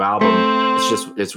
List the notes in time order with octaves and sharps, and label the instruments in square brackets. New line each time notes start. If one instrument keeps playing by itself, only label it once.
[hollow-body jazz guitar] A3 [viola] C4 [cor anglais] C5